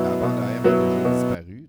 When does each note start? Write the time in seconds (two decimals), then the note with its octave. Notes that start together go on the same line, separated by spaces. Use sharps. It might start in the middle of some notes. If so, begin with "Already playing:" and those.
Already playing: B2 F#3 B3 E4
0.23 B2
0.64 F#3 B3 E4
1.05 B2